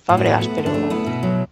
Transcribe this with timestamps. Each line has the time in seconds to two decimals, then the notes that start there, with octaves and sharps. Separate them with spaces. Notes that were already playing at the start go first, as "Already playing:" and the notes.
0.09 A2
0.17 F#4
0.26 B3
0.41 A3 F#4
0.58 D3
0.66 D4
0.74 A3
0.90 B3 E4
1.06 B2
1.23 F#3